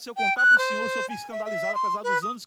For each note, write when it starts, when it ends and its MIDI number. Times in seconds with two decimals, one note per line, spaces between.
0.17 0.35 79
0.37 0.58 90
0.58 1.08 72
1.10 1.30 80
1.31 1.42 76
1.45 1.74 76
1.74 1.95 84
2.04 2.18 71
2.22 2.31 87